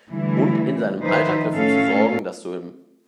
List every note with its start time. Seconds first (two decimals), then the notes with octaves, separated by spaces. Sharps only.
0.12 D3 E3 G3 A3 E4
1.01 D#3 F3 D#4 B4 C5 E5
1.53 A2 A3 C#4 A4 F5